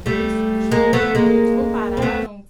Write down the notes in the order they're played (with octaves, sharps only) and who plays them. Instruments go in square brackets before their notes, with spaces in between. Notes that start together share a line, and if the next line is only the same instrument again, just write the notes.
[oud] G3 A3
G#3 A#3
A3 B3
G#3 A#3
C4
A3 B3